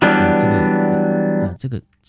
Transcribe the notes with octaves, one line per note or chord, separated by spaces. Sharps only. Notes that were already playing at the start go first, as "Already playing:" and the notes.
E3 F#3 G3 B3 D4